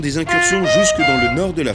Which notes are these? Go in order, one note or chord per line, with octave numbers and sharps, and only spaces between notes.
F4
D#5
F5